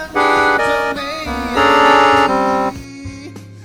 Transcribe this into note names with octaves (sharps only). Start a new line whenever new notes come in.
D4 G4 G#4 B4 F#5
A#4 D5 D#5 G#5
D#6
A#3 B3
C#4 D4 G#4 A4 D5 A#5
G3 C4